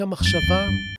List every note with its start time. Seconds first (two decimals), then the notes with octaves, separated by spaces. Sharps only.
0.21 F2
0.26 G2 A6 D7 G7
0.42 E2
0.47 F2
0.68 G2